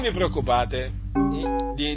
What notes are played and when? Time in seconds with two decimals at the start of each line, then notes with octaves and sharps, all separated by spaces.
0.12 B1 G2
1.15 C#3 G3 C#4 G4 C#6
1.43 B4 G#5